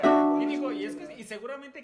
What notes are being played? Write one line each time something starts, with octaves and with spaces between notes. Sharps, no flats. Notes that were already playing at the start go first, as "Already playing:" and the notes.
D4 F#4 E5